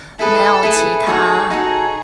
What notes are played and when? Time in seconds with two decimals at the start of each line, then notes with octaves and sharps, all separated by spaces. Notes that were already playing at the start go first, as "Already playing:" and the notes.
0.19 E4 G#4 A4 B4
0.63 E4 G#4 B4
1.06 D#4 F#4 G#4 A4 C#5
1.50 D#4 F#4 G#4 A4 C#5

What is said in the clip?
没有其他